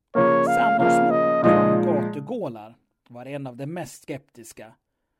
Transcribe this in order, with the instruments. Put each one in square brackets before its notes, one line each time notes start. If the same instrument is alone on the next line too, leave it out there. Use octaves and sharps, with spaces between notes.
[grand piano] C#3 F3 A#3 [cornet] C#5
[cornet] F5
[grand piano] C#3 F3 A#3 [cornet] F5
[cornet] D#5
[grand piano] A#2 F3 G#3 D#4 [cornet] D#5